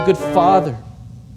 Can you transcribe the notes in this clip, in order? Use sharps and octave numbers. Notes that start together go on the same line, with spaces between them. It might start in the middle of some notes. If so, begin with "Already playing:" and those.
Already playing: B4 D#5 G#5 C6 F6
D3 D4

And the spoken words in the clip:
good father.